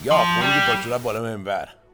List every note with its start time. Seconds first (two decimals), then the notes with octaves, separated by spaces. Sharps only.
0.11 F3
0.41 G3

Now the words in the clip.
یا خوندی پاشو بالا منبر.